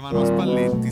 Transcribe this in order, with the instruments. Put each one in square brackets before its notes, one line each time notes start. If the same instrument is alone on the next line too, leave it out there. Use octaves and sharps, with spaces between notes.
[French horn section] A#2 [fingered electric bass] D#3 G3 C4
[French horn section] B2
[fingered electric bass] B2 F#3 A3